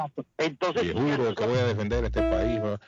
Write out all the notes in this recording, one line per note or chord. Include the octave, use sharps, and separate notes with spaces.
G#2
A#1
E4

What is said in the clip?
Entonces, Y juro que voy a defender este país.